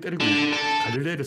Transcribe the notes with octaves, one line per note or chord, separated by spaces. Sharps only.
D3
A4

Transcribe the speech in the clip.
때리고 갈릴레이를